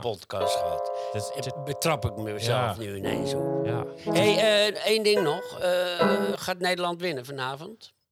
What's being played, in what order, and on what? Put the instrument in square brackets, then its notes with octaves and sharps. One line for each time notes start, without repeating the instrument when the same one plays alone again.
[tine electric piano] G#4 C5 D5 E5 F5 B5
[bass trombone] A#1 [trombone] C#3
[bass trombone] E3
[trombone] E3 [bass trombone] G#3
[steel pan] B4
G3 G#3 B4 E5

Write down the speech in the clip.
podcast gehad. Dit- dit- Betrap ik mezelf Ja. nu ineens op. Ja. Hé, hey, eh, één ding nog. Eh, gaat Nederland winnen vanavond?